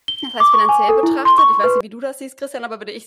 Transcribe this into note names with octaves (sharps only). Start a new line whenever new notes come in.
G7
D6
C#6
G#5
A4
E4
C6
C#6
B4